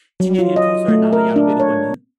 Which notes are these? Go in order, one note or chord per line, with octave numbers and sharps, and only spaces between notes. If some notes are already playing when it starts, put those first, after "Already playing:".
F#3
F4
D#5
A3
A#4
D4
C#5